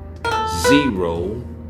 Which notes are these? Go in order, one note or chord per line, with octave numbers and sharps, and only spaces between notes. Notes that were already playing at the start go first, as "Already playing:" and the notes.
Already playing: G3
A#4
A4
B4